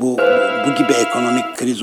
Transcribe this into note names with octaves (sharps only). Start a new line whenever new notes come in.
E4 B4 C5 F5